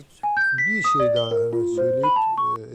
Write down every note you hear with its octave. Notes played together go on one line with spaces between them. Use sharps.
G#5
G6
B6
D#6
D5
G7
A#4
F4
C5
B5
A5
C#6